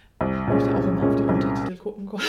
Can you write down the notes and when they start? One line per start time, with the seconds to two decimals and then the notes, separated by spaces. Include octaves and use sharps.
0.21 C2
0.47 A#2 G#3 C#4
0.74 C2
1.02 A#2 G#3 C#4
1.29 C2